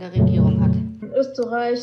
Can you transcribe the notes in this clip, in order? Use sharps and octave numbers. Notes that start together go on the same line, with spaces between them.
F2 A#2 C#3 F#3 A3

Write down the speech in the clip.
der Regierung hat. Österreich